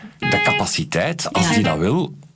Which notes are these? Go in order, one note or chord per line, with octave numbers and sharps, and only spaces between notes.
G#4
F#4
A#3
C4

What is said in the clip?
de capaciteit, als ja. die dat wil,